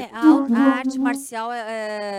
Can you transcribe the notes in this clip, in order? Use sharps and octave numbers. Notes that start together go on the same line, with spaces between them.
D#4
C#4
A#3
C#4
C4
C4
C4
C#4